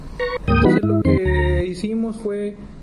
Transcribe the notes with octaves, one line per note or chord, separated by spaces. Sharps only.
B4 A#5 C#6
D2 G#2 A#3 G5 D#6
E3 G3 B3 D#4 F#4 B5
G#2 E4
F2 D#3 C4 C6
D2 A#5